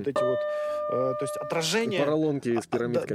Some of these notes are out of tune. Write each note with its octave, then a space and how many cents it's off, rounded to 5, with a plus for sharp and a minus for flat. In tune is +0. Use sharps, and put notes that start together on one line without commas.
D5 +35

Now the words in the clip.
вот эти вот, э, то есть отражение. Поролонки с А, да, пирамидками.